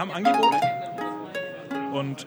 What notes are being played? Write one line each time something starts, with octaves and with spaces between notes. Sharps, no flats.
C#4 G#4 F5
G#5
A#5
G#5
F5
D#4 G#4
C#5
C#4 G#4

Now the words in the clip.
haben Angebote Und